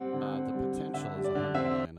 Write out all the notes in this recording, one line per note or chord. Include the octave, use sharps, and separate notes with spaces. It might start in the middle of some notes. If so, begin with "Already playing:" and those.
Already playing: G3 C4 F#5
D3
C4
G3
D3
D3 E5
G3
D5
D3
C4 E5